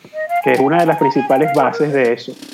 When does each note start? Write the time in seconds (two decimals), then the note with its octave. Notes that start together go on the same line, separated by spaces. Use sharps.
0.13 D#5
0.28 F5
0.42 G#5
0.55 G5
0.71 G5
0.84 G#5
0.99 A#5
1.13 G#5
1.28 G5
1.42 F5
1.56 A#4
1.70 A#4
1.86 C5